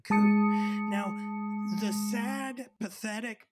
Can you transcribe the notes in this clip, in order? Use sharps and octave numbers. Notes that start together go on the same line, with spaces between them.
G#3 A5 D#6 C#7